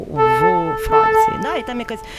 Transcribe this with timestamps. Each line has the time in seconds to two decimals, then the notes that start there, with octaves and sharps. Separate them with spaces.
0.18 A4
0.91 A4